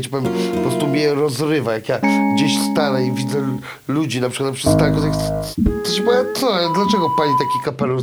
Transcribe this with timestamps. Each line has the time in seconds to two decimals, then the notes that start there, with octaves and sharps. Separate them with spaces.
0.25 F#3 A#3 C#4 F4 A#4 F5
0.53 D#4 E4
2.03 G#3 C#4 G#5 A#5 C#7
4.66 G#1
5.66 E4 G#4
6.64 B5